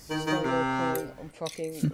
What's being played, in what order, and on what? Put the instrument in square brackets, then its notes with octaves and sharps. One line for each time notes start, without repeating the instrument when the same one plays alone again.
[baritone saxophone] D#3
D#3
C3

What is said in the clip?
Stond ook gewoon op fucking...